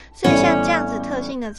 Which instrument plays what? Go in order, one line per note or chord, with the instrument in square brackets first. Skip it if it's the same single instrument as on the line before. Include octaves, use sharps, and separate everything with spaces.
[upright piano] A1 A2 E3 G3 B3 [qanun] C#4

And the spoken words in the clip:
所以像这样子特性的。